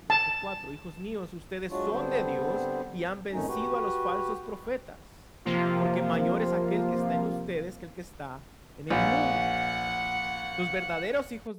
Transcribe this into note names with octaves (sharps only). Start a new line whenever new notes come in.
A5
F#3 G#3 D4 F4 F#4
D3 G3 B3 C4 D4 C5
F2 G#2 D#3 A3 C#4 D#4
F#4 G4 B4
C3 F3 A#3 F4
A#1 F#5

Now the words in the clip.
El verso 4, hijos míos, ustedes son de Dios y han vencido a los falsos profetas, porque mayor es aquel que está en ustedes que el que está en el mundo. Los verdaderos hijos